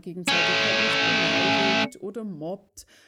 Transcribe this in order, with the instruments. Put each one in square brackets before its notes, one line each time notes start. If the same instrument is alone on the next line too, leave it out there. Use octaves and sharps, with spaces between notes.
[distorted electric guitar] A3 C#4